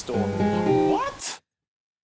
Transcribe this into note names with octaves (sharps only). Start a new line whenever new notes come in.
G2 G#3
F3
G#3
F3
D#4 G4
F3